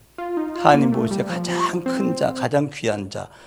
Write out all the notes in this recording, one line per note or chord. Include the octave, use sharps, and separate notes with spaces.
F4
D#4
F4
A#3
A3
G3
F3
F3
C4